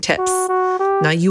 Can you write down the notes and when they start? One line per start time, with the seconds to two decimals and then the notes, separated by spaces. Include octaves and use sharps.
0.18 F#4
0.49 F#4
0.79 G4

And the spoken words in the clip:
tips. Now, you